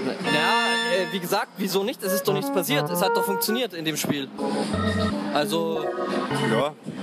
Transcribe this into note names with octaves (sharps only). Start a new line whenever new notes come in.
A#3 A6
C#5
D3
C#4
D3
F3
A#4
A#4
F#4
A3 C#4 G#4 B4
F#2 A3 D#5 E5 A#6
D4
G#3
F4 F#4 B4 C#5 D#5
C#3 A3 A4 A#5 C6 F#6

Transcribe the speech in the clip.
Ja, äh, wie gesagt, wieso nicht? Es ist doch nichts passiert. Es hat doch funktioniert in dem Spiel. Also ja,